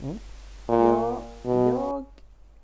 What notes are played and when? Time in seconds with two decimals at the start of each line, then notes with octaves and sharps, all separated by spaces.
0.68 A#2
1.45 B2